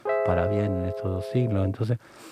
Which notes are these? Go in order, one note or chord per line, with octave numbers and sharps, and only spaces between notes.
G#4 C5 E5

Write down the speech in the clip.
para bien en estos dos siglos. Entonces